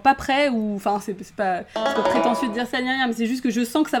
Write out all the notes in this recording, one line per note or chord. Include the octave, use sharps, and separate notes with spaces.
A3
C#4
B3
F#3
E3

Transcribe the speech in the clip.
pas prêts ou enfin c'est pas pas prétentieux de dire ça ni rien, mais c'est juste que je sens que ça